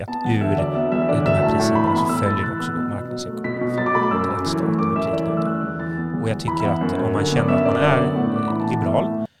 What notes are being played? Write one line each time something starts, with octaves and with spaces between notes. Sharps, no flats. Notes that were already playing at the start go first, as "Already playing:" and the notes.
B3 A5
E2 F#5
D3 E5
F#3 D5
B3 E5
E2 E5
D3 D5
F#3 E5
A2 A5
A2
E3 B5
B5
B3
B5
A2 E6
A2 A6
E3 F#6
B3 E6
B2
B2
F#3
A3
B2 B6
B2
F#3 A6
D6
A3 B5
D6
F#2 E6
F#2
E3
A3
F#2 D6
F#2 E5
E3 D5
A3
E6
E2 F#6
E2
E3 A6
B3
E2
E2
E3 B5
E5
B3 F#5
F#2
F#2
D3
B3 D5
F#2 E5
F#2 D5
D3 D5
B3
A2 F#5
A2 D6
E3 B5
A5
B3 F#5
A2 E5
A2